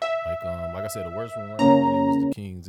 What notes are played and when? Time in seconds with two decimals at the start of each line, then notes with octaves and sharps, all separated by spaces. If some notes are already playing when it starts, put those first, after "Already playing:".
0.02 E5
1.59 C#3 A#3 C#4 A#5